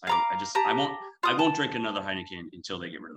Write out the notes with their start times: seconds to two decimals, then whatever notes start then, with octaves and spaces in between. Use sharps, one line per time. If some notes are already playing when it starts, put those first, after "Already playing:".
0.07 F5 A#5 D6
0.55 G4 A5 A#5
1.23 F4 D#6
1.39 A5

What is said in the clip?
I, I just, I won't, I won't drink another Heineken until they get rid of